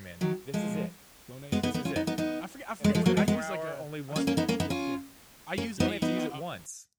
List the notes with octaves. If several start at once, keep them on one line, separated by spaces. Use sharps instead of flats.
D#3 F#3
F3 G#3
G#3 B3
B3 D#4
B3 D#4
C#4 F4
B3 D#4
B3 D#4
B3 D#4
G#3 B3
F3 G#3
F#3 A#3
G#3 B3
G#3 B3
A#3 C#4
A#3 C#4
B3 D#4
A#3 C#4
B3 D#4
C#4 F4
A#3 C#4
B3 D#4
B3 D#4